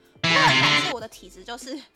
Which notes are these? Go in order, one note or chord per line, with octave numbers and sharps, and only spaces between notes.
E3
D#3
C3
D3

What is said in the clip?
不过很感谢我的体质，就是